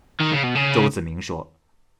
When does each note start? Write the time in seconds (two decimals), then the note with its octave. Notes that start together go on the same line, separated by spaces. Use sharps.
0.20 D#3
0.32 C#3
0.44 B2
0.55 C#3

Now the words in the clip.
周子明说